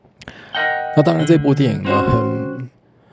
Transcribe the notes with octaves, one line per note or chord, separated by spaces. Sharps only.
A#4 B4 D#5 F#5 G5
D3
C4 C#4 F#4 C5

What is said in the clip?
那当然，这部电影呢很。